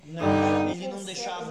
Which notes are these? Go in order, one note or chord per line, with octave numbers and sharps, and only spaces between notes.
G2 D3 G3 D#4